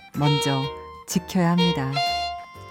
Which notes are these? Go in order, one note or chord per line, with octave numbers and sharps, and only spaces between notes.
A#4
A#4
F5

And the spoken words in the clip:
먼저 지켜야 합니다.